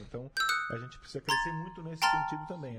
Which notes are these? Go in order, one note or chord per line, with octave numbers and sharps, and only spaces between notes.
E6 G6
D#6 F#6 C#7
A#5 C6 G#6 A6
G5 A5 A#5 C6 F6 A6